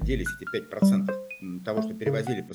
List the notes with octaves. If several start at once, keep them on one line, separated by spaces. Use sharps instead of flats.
G#1
F#6
F6
G3
C5
D#7
A3
C#3
F#5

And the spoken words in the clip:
делись, эти 5% того, что перевозили по